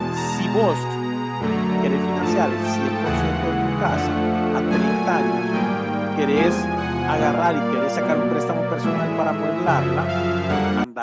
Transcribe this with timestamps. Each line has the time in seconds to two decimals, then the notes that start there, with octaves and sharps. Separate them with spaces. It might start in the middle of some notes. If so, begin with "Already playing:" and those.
Already playing: E2 B2 G#3 A5
0.16 A#5
0.57 B2 G#3 A#5
1.40 F#2 D3 F#3 A3
2.22 G#2 F3 A3 A5
2.64 G5
3.05 D#2 C#3 E3 G#3 F#5
3.87 F2 D3 F3 A3 F#5
4.70 A#2 F#3 A3 G#5
5.53 G#2 D#3 G3 A#3 G5
6.36 E2 C3 F3 G#3 G#5
6.77 F#5
7.19 A#2 G3 A#3 F5
7.60 D5
8.01 B2 F#3 A#3
8.84 A2 E3 G#3 E5
9.67 F#2 C#3 F3 E5
10.08 F5
10.49 F2 D3 G3 A#3 F#5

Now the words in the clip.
si vos querés financiar el 100% de tu casa a 30 años, querés agarrar y querés sacar un préstamo personal para amueblarla, anda